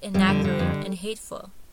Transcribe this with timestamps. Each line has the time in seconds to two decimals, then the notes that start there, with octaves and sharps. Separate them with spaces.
0.14 F2 G3
0.29 D3
0.44 D3
0.59 F2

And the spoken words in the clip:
inaccurate and hateful,